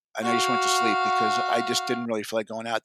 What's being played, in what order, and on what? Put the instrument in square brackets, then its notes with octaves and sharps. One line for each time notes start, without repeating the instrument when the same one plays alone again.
[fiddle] F#4 F5